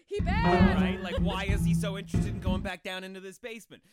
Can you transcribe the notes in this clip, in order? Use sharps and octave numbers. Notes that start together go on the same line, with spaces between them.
E3
F3
E3
F3
F#3
G3
F#3
F3
E3
F3
G3